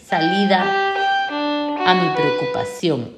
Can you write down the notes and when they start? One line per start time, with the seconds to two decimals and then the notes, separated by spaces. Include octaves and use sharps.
0.11 G5
0.58 G4
0.97 G5
1.31 D4
1.78 F#4
2.16 B4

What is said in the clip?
salida a mi preocupación